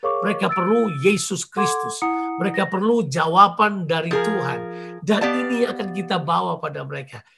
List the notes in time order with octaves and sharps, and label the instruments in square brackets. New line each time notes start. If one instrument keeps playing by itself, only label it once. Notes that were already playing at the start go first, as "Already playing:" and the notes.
[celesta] G#4 A#4 C#5 F5 C#6 D6
E6 A6 D7
A4 F#5 C6 D6 G#6
E4 F#5 A#5 D#6 C#7
A#6
[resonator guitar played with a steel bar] F3 G#4 A#4
B3 G4 D5 F5 A5